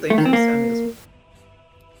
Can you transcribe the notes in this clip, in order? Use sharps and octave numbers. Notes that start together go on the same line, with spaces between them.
A3
D#3
C4
A#3